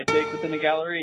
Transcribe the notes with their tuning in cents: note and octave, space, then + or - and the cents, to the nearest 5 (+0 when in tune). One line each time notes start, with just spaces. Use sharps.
A#4 -45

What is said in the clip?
take within a gallery